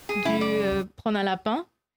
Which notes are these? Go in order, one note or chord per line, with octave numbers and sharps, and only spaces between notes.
G#4
F#2 C#3 E4
D5